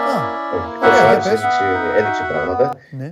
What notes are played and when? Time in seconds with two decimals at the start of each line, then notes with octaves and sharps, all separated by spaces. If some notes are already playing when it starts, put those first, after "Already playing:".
Already playing: A#3 C#4 D5 E5
0.22 E4
0.52 A#3
0.83 F#4 E5 F#5
1.13 B3
1.43 B3
1.74 D#4
2.04 F#4
2.34 B3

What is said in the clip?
Α, Όχι, Ωραία, χθες ο για Άρης πες. έδειξε, έδειξε πράγματα Ναι.